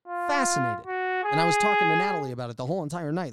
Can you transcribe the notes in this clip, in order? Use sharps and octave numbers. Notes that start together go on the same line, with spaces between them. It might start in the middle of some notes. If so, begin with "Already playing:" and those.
F4
F#4
G#4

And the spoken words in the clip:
Fascinated. And I was talking to Natalie about it the whole entire night.